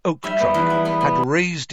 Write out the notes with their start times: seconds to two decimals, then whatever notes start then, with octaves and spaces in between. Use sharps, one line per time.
0.24 G3 E5
0.39 B3
0.54 E2
0.70 G3 F#5
0.85 B3
1.01 B3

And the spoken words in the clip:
oak trunk, had raised